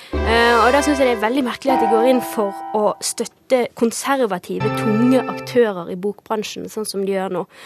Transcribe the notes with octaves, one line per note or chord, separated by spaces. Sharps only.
D2 E4 G4 C5
E4 F#5 G5 A#5
C3 A4 A5 E6 D7